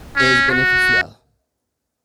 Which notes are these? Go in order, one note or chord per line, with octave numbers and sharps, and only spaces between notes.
C#4
F#4